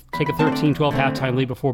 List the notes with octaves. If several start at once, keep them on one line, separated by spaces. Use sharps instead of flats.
E2 B5
B5
D3 A3 C4 A5
C5
D5
E2
D3 A3 C4
D2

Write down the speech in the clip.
take a 13 12 halftime lead before